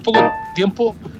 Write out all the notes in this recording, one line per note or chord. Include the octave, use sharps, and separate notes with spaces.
A#2 G3 A#3 D#4 A5